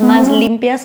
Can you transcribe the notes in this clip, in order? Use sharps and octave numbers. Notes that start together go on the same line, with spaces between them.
B3
C4
C#4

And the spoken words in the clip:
más limpias